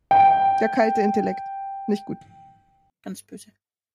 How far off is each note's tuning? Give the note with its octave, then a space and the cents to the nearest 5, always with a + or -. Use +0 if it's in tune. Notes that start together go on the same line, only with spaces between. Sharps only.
G5 +0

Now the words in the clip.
Der kalte Intellekt. Nicht gut. Ganz böse.